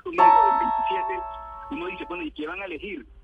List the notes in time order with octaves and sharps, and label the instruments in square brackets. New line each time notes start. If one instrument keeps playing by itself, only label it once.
[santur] C#5 E5 A5 A#5